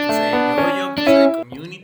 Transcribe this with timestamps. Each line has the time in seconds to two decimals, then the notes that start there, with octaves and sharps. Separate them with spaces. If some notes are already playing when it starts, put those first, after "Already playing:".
Already playing: D4
0.09 A3
0.33 B3
0.58 C#4
0.98 D4
1.07 C#4 E4